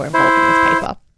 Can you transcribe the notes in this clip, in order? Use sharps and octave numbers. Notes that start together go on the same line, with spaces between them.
E4 C5